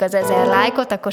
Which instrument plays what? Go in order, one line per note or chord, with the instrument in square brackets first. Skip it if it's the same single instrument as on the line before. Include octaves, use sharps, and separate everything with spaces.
[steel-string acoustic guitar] G3 A3 [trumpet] B4
[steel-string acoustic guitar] A3 B3
A#3 C4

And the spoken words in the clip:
az ezer lájkot, akkor